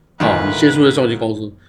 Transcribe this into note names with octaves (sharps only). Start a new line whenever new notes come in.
D2 A2 D#3 G#3 A#3 B4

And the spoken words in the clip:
哦，你接触的中介公司，